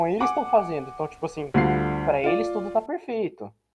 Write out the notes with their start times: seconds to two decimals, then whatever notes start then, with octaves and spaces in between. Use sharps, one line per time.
0.20 F#5 G#5 D6
1.54 D2 D3 G3 F4 C7
2.24 F4 D5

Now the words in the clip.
ou eles estão fazendo. Então, tipo assim, para eles tudo tá perfeito.